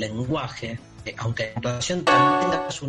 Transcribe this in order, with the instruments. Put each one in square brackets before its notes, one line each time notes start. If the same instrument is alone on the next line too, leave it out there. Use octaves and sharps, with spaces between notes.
[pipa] D4 F#4 C#5